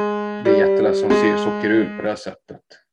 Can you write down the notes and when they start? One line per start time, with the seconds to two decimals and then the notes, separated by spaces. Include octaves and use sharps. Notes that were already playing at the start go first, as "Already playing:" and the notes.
Already playing: G#3
0.45 G3
1.10 G#3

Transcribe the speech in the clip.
blir jätteledsen om Sirius åker ur på det sättet.